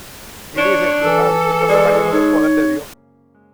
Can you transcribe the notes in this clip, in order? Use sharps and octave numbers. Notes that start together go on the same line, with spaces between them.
D4 C#5
E3 A4
G#3 D5
D#4 C#5